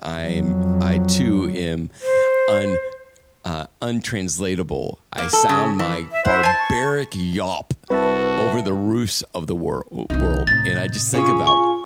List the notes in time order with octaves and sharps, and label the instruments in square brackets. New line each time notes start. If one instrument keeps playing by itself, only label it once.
[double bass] F2 F#3
[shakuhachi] C5
[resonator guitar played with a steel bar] A#3
A4
C#3
E3
[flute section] E5
[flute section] E4 C5 [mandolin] F#5
[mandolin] G#5 A5
[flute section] C#6
[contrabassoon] C2 [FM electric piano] C3 E5 A5 [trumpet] F#4 [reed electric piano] B4
[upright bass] C2 E3 [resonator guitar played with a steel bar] D#4
[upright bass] A2 C3 [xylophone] A6
[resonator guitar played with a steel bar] C#4 G#4 C#5 [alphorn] F4
[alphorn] F4 [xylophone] C#6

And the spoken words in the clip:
I am, I too am un, uh, untranslatable. I sound my barbaric yawp over the roofs of the wor- world. And I just think about,